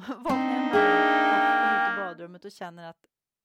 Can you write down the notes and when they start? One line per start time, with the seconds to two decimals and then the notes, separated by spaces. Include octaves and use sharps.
0.29 C4 D4 D#4
0.73 A#3 G#4 E5 G5